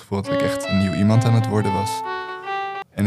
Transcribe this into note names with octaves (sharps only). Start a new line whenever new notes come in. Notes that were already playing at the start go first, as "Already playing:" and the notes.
C#4
E5
C4
A4
F#4
G4